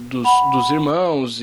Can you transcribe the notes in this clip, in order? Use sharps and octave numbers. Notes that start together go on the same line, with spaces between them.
F#5 B5 F7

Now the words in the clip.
dos, dos irmãos